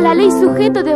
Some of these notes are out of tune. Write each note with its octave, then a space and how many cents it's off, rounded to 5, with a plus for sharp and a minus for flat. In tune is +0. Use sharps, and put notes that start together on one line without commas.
C4 -5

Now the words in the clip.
la ley sujeto de